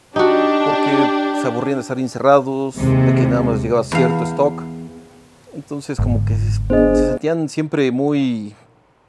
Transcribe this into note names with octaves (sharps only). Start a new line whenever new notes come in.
D4 D#4 F#4 G4
D#2 C3 G#3
E2 F5
G1 E2 G#2
B3 D4 G#4 C5 D#5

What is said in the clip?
porque se aburrían de estar encerrados, de que nada más llegaba cierto stock, entonces como que se, se sentían siempre muy,